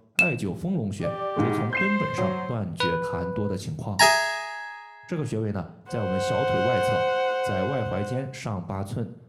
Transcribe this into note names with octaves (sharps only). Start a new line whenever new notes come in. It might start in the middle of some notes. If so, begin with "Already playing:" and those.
E7
G4 D5
G#2 E3 G#3
C5 G6 C7 E7
F#3
B4
G#4 E5 G#5 A#5
C5 F#5